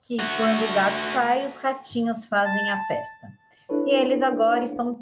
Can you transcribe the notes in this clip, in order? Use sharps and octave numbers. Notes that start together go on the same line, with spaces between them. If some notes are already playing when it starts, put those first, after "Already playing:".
A3 F#4
A5
D4 E4 A4 B4 C#5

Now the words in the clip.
que quando o gato sai, os ratinhos fazem a festa. E eles agora estão